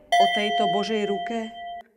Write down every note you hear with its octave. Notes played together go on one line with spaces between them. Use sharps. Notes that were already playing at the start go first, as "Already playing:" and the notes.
F5 B6 G7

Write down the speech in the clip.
o tejto Božej ruke?